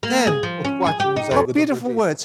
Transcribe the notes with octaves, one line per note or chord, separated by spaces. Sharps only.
A#3
G#4
F3
C#4
G#4
G4
D#4
F2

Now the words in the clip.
Ten odpłaci mu za What jego beautiful words.